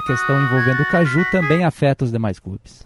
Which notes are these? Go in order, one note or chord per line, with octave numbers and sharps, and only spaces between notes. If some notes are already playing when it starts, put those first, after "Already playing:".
Already playing: D#6
F#4
G#6
A6
A#6
F4 B6
F#4
G#4